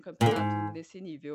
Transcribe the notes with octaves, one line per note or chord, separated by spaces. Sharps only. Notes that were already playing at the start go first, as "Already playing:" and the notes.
A#2
D3
A#3
G#2